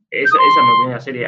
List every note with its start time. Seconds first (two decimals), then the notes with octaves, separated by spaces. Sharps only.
0.25 G6
0.31 D#6
0.38 C6